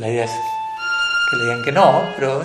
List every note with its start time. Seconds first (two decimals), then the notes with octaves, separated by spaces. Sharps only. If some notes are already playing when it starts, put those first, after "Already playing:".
0.22 A5
0.79 F6
1.73 G#4